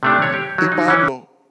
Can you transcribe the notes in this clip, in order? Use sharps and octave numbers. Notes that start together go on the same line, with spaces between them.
C3 A3 D4
C#5
G4
F#3
D#4
E3 C#4